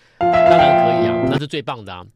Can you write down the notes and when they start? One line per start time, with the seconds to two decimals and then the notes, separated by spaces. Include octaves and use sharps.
0.21 F3 F5
0.33 E5
0.46 F3 F5
0.59 G5
0.72 F3
0.97 A#2
1.23 C3